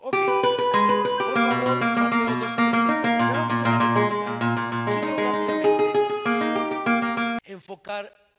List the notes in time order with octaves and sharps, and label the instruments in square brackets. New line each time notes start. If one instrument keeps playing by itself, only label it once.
[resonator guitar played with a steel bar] G4
B4
B4
B4
G#3
B4
B4
G4
A#3
B2
B2
A#3
A#3
A#3
B2
A#3
A#3
A#3
D#4
A#3
A#2
A#2
A#2
A#2
A#2
G#3
G#3
A#2
A#2
A#2
A#2
G#3
D#4
G#3
D#4
D#4
G#4
G#4
G#4
G#4
A#3
D#4
G4
G4
A#3
A#3
A#3